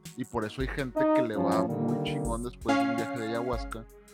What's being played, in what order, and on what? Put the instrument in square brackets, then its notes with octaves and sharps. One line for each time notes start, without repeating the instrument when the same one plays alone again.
[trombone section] D#4
F#2 F3 C#4
D3 D#3 G3 A#3
[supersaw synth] C#4 F5 C7